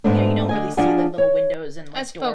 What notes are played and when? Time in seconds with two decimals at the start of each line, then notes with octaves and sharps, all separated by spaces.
0.04 G#2 A3 B3 C4 D4
0.49 D3 D#5 G#5
0.77 F3 D4 G#4 D5 F#5 G#5
1.18 C#5